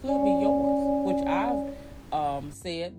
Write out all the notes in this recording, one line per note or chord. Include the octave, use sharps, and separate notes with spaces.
C#4 C#5 D5 G#5